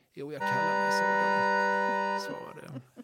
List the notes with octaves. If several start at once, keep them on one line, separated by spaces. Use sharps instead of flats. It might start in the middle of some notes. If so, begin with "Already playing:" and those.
G3 B4 A#5